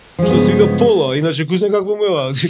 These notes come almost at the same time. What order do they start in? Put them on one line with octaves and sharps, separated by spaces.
F3 G#3 G2 B3 C#3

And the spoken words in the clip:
што се вика Поло, иначе кој знае какво му е ова,